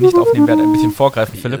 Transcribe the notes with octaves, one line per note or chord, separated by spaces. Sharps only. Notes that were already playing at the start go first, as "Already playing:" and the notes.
F#4
F4
A#4
D4
D#4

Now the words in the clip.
nicht aufnehmen werden, ein bisschen vorgreifen, Philipp?